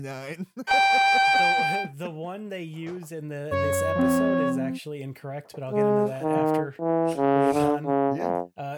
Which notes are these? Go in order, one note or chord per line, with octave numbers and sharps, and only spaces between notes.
G5
F#2 C#5
F3 C4
G#3
D#3
E3
C#3
D3
C#3
F2